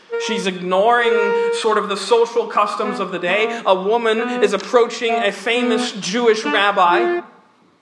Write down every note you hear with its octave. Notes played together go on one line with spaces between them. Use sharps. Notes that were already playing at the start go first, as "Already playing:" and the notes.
A#4
A#4
B3
A#3
B3
A#3
B3
D4
F4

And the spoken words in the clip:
She's ignoring sort of the social customs of the day. A woman is approaching a famous Jewish rabbi,